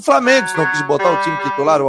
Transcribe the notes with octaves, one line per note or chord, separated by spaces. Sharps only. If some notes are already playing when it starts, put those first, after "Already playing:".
F#3
F#3
G3
G3
G#2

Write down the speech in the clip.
Flamengo, se não quis botar o time titular. O